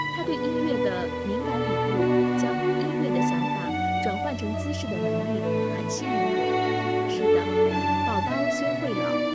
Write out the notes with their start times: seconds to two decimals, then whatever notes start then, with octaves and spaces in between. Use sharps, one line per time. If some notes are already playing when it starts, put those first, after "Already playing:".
Already playing: D3 B5
0.25 B2 B3 D4 B4
1.41 B2 B3 D4 A4
1.98 F#4
2.56 D3 B3 D4
3.14 A5
3.71 F#2 F#3 D4 F#5
4.28 E5
4.86 A2 E3 A3 D4
5.43 B4
6.00 A2 A3 D4 F#4
7.15 F#2 F#3 D4 A4
7.73 A5
8.30 B2 B3 D4 E5
8.89 D5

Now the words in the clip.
他对音乐的敏感领悟，将音乐的想法转换成姿势的能力，很吸引我。是的，宝刀虽会老，